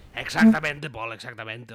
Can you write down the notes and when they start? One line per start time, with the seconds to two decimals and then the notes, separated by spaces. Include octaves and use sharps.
0.40 A3